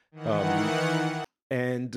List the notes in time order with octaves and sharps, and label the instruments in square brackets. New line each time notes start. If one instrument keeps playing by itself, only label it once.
[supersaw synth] D#3 E3 F#5